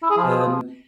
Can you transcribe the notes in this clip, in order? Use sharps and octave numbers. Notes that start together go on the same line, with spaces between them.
E4
G#4
F3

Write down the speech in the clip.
Ähm,